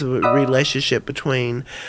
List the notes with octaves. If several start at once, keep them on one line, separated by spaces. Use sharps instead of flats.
D5 D#5 F#5 B5 D#6 E6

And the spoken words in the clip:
the relationship between